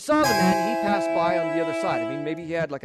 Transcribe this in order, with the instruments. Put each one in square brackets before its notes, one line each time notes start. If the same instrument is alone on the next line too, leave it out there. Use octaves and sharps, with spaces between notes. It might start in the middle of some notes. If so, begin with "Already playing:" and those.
[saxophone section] E4 [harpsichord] C5 G#5